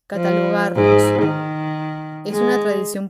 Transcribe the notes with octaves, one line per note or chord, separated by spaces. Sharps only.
F3
G#2
D#3
G#3